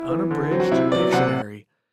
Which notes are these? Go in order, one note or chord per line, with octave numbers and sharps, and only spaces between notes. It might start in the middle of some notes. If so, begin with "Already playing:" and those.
Already playing: E4
E3 B3
D3
F#3 C4
F#4
C3 E4
F#3 B3 D5
C3 F#5